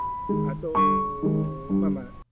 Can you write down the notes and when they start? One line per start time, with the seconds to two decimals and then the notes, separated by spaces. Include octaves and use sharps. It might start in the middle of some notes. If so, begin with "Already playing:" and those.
Already playing: B5
0.29 D#3 G#3
0.75 G2 C#6
1.23 D#3 G#3
1.69 G2